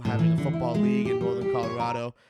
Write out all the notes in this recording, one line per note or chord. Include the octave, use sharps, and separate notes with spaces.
A2
E3
D3
E4
G#3
G4
G3
G4
C#5
A#5